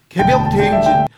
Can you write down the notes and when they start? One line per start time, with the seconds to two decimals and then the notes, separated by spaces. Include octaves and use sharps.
0.19 E1 D2 D3 G5
0.33 A5
0.46 A5
0.59 D2 D3 G3 G5
0.73 E5
0.86 G5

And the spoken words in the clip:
개벽 대행진.